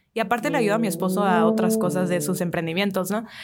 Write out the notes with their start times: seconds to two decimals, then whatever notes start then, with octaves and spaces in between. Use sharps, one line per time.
0.42 E3
0.98 F#3
1.26 A3
1.54 A3
1.83 D3